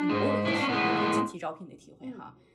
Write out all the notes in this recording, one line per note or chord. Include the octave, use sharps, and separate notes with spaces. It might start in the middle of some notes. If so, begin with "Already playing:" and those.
Already playing: D4
G#2 G#3
E4
D4
C#4
A2 G#3 B3